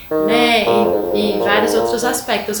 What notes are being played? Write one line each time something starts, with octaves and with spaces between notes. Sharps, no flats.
D#3
D#3
A#2
F2
G#2
F2
G#2
F2
G#2
A#2
F2
G#2
A#2
D#3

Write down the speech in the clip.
né? E, e vários outros aspectos.